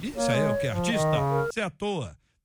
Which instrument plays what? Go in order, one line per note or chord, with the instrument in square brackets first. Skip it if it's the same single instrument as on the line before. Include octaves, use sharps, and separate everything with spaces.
[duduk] A#3 [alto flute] C#5
[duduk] G#3
F3
[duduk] D#3 [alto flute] D#5
[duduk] C#3
[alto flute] A#4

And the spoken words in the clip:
Isso aí é o que? Artista? Isso é à toa.